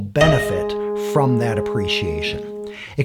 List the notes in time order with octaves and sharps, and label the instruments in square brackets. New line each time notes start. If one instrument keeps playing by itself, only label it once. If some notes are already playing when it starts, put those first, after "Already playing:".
[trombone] G#3 [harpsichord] D#5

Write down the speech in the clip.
benefit from that appreciation. It